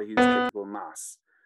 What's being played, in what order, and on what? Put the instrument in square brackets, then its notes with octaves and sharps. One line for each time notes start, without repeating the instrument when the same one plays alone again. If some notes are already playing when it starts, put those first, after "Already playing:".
[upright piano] B3